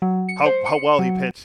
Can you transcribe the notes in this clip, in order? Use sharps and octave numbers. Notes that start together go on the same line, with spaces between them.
F#3
C#7
C5
C#7
F#3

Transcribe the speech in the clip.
how how well he pitched.